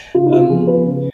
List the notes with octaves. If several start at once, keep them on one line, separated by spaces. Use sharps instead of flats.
C#3 F4
D#4
F4
F3 B3 G#4
B4
C#3